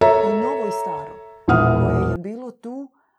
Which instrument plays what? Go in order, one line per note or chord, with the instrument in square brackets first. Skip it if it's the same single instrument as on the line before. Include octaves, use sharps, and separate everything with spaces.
[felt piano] A4 C#5 E5 A#5
E1 A#1 E3 F#5 D#6 F6